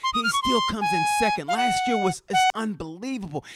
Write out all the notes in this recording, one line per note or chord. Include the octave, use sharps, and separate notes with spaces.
C6
D#6
F6
C#6
C6
G#5
F5
F#5
F#5